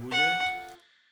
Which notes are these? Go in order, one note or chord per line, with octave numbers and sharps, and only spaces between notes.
F#5